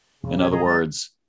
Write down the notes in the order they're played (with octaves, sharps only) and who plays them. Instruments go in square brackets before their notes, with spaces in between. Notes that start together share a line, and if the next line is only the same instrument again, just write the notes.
[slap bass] E1 D2 [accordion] C#3
[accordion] G4 [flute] C#5
[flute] G#4 [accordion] D#5 A#5
[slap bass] G3 [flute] A6